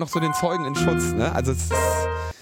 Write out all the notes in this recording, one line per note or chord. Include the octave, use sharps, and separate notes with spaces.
F#5 C6
E2 F4
A#4 C5 D#5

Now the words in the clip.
noch so den Zeugen in Schutz, ne? Also es ist